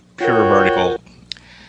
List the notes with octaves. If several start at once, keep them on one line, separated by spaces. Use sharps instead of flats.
F4 F#4 A#4 C#5 G5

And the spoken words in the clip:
pure vertical